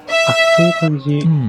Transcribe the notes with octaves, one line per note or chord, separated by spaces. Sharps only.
E5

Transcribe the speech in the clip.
あ、そういう感じうん。